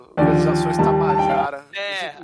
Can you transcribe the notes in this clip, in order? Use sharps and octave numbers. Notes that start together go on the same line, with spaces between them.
D#2 D3 F3 D5
D#2 D#3 G3 A5
A5
G5
F5